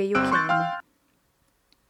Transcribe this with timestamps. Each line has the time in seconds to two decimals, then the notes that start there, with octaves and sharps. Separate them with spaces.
0.15 G1 G3 C4 E6 F#6 D7
0.31 C6 C#6 F#6 G6 A6
0.49 F5 G5 C6 F6